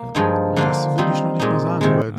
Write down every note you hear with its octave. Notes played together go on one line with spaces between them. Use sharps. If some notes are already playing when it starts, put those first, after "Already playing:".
Already playing: A#3
G2 F3 G#3 D#4
D3 F3 A#3 F4
D#3 G3 C4 D#4
A#2 G#3 D#4
C3 D#3 G#3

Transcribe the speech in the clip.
Ähm, ne? Das würde ich noch nicht mal sagen, aber ja.